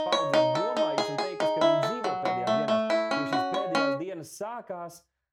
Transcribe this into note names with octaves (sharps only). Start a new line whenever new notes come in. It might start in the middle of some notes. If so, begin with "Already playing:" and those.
Already playing: D#4
C#5
D#4
A4
D#4
G#4
G#4
D#4
E4
A4
F#3
F#3
A3
A3
E4
C#4
F#4
C#5
C#4